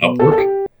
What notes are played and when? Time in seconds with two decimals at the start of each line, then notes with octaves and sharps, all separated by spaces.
0.02 B2
0.19 A4
0.31 A4
0.38 G4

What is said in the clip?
Upwork.